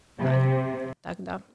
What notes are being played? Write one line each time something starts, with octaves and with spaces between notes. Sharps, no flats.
C3